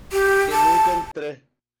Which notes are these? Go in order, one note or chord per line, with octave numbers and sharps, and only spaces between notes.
G4
A5